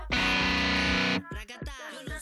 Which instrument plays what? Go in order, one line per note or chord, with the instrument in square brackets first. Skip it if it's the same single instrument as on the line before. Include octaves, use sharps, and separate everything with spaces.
[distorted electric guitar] F#2 B3